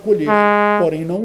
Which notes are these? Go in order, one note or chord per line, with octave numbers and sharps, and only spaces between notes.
G#3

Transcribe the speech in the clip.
colher, porém não